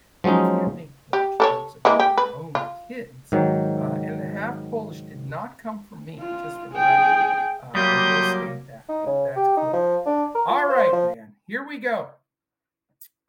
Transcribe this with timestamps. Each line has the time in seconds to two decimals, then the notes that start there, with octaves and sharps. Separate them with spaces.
0.24 F3 F#3 G#3 C#4 D#4
1.13 G4
1.40 A4 A#4 C#5
1.85 E3 G#3 A#3
2.00 G4
2.18 B4
2.55 F4
3.32 G#2 D#3 F#3
6.20 F4
6.73 G#4 G5
7.75 F#3 G3 A#3 C6 D#6 G6
8.89 D#4
9.07 C#3
9.36 G4
9.57 D#4
9.73 F3
10.06 D4
10.35 A#4
10.50 F4
10.70 C5
10.93 F3